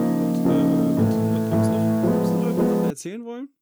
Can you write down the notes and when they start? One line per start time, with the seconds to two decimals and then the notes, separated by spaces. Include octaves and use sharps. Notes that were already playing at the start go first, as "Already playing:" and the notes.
Already playing: C#3 F3 A#3 D#4
0.44 C#3 F3 A#3 D#4
0.97 A2 E3 A3
1.51 A2 E3 A3
2.03 F3 G#3 B3
2.57 F3 G#3 B3